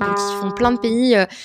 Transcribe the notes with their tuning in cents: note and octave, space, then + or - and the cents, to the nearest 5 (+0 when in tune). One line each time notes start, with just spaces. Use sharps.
G3 +45